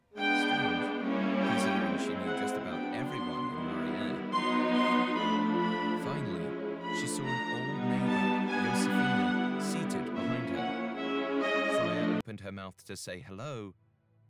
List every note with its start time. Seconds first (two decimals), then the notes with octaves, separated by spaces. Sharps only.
0.17 G#3 B3 D4 G5
1.01 G3 A#3 C#4 E4
1.42 G5
1.84 G#3 C4 E4
2.25 F#5
2.67 F#3 B3 D4 G5
3.08 C6
3.50 D#3 G3 B3 E4
4.33 F#3 B3 D#4 C6
4.74 C6
5.16 F3 A3 D4 B5
5.57 B5
5.99 F3 G#3 C#4 E4
6.82 F3 A3 D4 B5
7.23 A#5
7.65 G3 B3 D#4
8.07 A5
8.48 G3 B3 D4 G#5
8.90 F#5
9.32 D3 G3 B3 E4
10.14 F3 A#3 C#4 E4 E5
10.56 F#5
10.97 G#3 C#4 E4 E5
11.39 D#5
11.80 F3 A3 D4